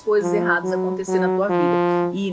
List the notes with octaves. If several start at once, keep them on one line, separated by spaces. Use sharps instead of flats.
F3
F#3
F#3
F3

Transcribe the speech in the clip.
coisas erradas acontecer na tua vida. E